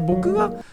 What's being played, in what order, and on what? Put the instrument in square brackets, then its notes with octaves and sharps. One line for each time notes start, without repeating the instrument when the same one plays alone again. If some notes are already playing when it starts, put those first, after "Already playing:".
Already playing: [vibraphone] D#4 A#4 F5
[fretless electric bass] F#3
G#3
A#3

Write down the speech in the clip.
僕が